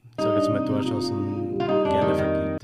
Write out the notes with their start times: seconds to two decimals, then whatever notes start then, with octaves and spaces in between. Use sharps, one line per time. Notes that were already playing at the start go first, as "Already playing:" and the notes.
0.18 G3 D#4
0.35 D4
0.51 C3
0.69 C3
0.85 F4
1.01 F4
1.18 D4
1.35 F4
1.51 G3
1.60 F4
1.68 G3 D#4
1.85 F2 D4
2.01 D#3 G3
2.18 F2 D#3